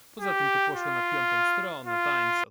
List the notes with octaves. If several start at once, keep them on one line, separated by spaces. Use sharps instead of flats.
G4
F4
F4